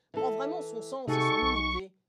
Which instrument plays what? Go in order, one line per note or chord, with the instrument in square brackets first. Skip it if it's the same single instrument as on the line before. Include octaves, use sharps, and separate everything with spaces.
[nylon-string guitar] E3 A4
[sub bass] C3 [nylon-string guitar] D#4 F#4 G#4 [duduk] A4 [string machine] C#6
[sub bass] B1